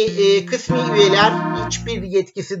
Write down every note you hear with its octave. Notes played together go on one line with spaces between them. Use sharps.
F3
D#3 F3 A#3 D#4 F4
E3 G3 A#3
A#1 A#2